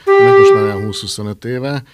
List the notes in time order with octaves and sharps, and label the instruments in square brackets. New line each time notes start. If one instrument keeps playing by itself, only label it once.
[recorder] G4